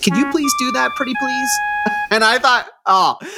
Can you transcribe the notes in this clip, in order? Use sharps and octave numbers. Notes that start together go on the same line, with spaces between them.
C#4
D6
G#5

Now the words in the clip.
Can you please do that pretty please? And I thought, oh,